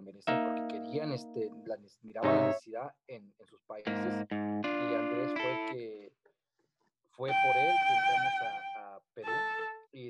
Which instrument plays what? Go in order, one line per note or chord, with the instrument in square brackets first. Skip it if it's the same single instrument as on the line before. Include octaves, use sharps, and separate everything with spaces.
[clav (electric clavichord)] A#3 D#4 E5
[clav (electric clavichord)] G#2 C3 D#4 [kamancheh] C#5 E5
[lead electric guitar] G#2 A#3
G#2
D4 F4
E4 A4
[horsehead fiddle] G5
A4